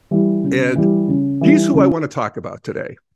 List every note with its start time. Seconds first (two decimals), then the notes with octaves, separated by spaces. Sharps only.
0.11 E3 G3
0.44 C#3
0.76 E3 G3
1.08 C#3
1.41 E3 G3
1.74 C#3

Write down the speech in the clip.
And he's who I want to talk about today